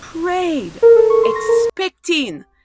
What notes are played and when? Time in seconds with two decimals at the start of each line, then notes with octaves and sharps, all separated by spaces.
0.82 A#4
0.96 A4
1.10 C#6
1.23 C6
1.35 A#6
1.48 A#4